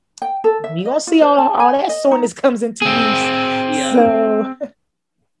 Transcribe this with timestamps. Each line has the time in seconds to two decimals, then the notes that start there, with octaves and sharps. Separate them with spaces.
0.22 G5
0.44 A4
0.64 E5
0.85 D#5
1.07 F4
1.21 C5
1.38 A5
1.60 G#5
1.89 D#5
2.11 D#4
2.82 C4 G#4